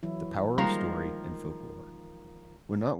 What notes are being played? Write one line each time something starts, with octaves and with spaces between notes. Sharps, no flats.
E3 F#3 E4
D#3 F3 G3 G#3 A#3 A#4 A#5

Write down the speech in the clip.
the power of story, and folklore. When not